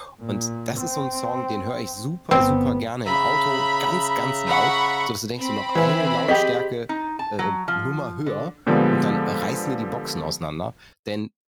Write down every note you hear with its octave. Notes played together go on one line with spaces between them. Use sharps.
A#2
C4
G1 B3 C4
C#3 E5 A#5 B5
F#5 B5 C#6
C4 B5
E3 E5
G4 G#4 D#5 B6
D#4
A5
F#3
F3
D3
A#2 D3 F3 G3 G#3 B3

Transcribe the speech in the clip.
Und das ist so ein Song, den höre ich super, super gerne im Auto, ganz, ganz laut, so dass du denkst, du noch eine Lautstärke äh, Nummer höher und dann reißen wir die Boxen auseinander. Denn